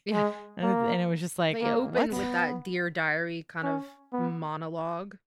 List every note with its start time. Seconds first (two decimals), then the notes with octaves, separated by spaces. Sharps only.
0.13 G#3
0.63 A#3
1.62 A#3
2.13 B3
3.63 C#4
4.13 B3